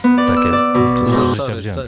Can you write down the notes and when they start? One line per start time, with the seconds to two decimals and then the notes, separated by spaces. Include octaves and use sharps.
0.04 B3
0.18 D5
0.37 E6
0.53 D5
0.74 B2
1.12 G#2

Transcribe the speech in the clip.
takie to życia sorry, wzięte.